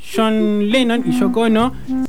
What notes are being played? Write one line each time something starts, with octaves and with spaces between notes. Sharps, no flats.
G4
F4
D4
C4
C4
B3
C4